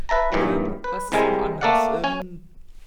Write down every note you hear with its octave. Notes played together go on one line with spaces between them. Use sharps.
B4 E5 A5 A#5
A#1 G2 D#3 E3 F#3
B4
C2 C3 G3 G#3 A#4 G#5
A3 A#3 A4 D5 F5 F#5
C#4 G#5